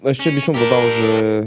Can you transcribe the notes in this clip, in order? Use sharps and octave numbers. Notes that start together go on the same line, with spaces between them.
C#4
D4 G4 A#4